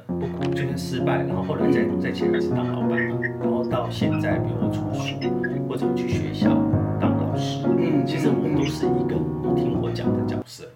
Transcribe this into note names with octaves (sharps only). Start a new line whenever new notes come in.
F2
C#3 F3
F2
C#3 F3
F#2
F3 G#3 B3 F4
F#2
F3 G#3 B3 F4
B2
A#3 F4 B4
B2
A#3 F4 B4
A#1
G#2 D#3
A#1
G#2 D#3
C#3
F#3 B3 F4
C#3
F#3 B3 F4
G#1
G#2 D#3 A#3 C#4
G#1
G#2 D#3 A#3 C#4
C#3
F#3 A#3 C#4 F4
C#3
F#3 A#3 C#4 F4
D#2
C#3 F3 B3 F#4
D#2
C#3 F3 B3 F#4
A#1
G#2 F#3 B3